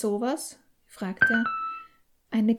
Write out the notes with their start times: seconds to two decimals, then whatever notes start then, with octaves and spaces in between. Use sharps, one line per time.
1.22 G6
1.34 F#6
1.46 E6